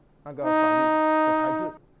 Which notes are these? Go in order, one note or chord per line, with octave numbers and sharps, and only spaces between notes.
D#4